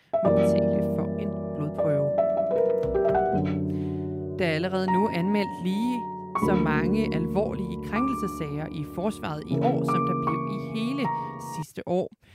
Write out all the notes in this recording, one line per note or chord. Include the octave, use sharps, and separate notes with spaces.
E5
F#2 E3 G3 A#3 D5
D5
E5
E5
B4
A#4
G4
E5
F#5
F#2 D3 F#3
A#5
C#6
D2 D3 F#3 A#3 B5
D6
C#3 E3 A#3
D6
C#6
A#5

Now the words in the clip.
må betale for en blodprøve. Der er allerede nu anmeldt lige så mange alvorlige krænkelsesager i forsvaret i år, som der blev i hele sidste år.